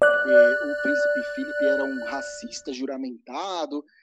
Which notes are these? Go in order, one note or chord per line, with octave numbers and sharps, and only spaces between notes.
D5 F#6